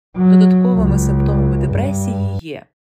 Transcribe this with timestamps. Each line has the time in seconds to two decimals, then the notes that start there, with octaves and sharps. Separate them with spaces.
0.17 F#3
0.75 C#2
1.72 G2